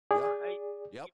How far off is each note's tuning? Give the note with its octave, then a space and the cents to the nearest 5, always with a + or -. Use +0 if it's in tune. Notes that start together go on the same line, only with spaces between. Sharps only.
G#4 -20 D5 -10